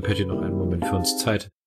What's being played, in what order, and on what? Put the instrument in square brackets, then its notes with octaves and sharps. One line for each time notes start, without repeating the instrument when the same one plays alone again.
[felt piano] C#3 A4 B4
C3 D#3 G3 A#3 C4 E4
C4 D#4 G4 G#4 F5 A5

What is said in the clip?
Petty noch einen Moment für uns Zeit.